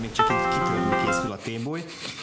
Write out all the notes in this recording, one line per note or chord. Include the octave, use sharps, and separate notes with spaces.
A4
F3 G4 C5
C4
F3
C4
F3 G4 C5
C4 C5 F5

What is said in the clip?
még csak így kitörni készül a téboly,